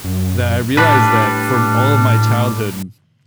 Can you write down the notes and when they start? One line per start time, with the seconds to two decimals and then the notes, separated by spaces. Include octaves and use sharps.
0.04 F#2
0.77 A2 G3 D4 B4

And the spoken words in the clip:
that I realized that for all of my childhood,